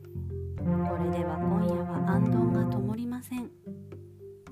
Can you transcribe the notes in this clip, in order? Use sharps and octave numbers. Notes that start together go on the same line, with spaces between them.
F1
F3
D1 B2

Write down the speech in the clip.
これでは今夜はあんどんがともりません。